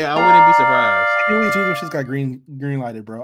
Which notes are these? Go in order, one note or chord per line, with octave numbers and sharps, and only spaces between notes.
D5 F5 A#5